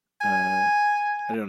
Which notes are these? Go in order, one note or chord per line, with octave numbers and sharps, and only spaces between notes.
G#5